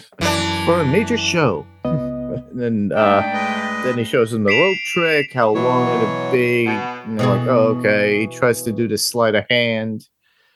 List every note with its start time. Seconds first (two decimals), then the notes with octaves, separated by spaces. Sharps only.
0.21 F#2 E3 D4
1.85 C#2 B3 D#5
2.96 G#2 A3 D4 D#4 G5
3.33 G#3 B4 D#5
4.48 B6 C7 D7 E7 F7
5.55 B2 E3 F#3 C#5
6.66 B2
7.19 B2 E3 G#4